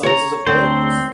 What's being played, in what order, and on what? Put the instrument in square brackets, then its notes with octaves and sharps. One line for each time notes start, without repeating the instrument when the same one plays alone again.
[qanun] C#5 A#5
[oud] D2 D4 [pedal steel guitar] C4 C5